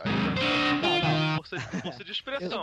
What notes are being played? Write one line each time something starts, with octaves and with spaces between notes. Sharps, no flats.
D#2 G#2
D4 C5
F4
D#3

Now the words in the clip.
aí- eu já acho que é um pouco Não, não. força, de- força de Eu, expressão.